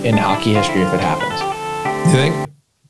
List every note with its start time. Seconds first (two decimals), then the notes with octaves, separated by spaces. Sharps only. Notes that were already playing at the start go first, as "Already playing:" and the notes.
Already playing: D3 G3 C4
0.13 D4
0.29 D4
0.34 E4
0.55 D3 F3 C4 F4
0.69 E4
0.77 F4
0.99 C5
1.21 B4
1.30 A4
1.41 G4
1.52 A4
1.85 D3 A3 C4 G4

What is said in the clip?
in hockey history if it happens. You think?